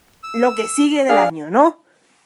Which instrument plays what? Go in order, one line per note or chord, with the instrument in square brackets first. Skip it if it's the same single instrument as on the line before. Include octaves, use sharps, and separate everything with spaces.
[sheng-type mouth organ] E6
[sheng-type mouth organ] D4 G#4 [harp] F5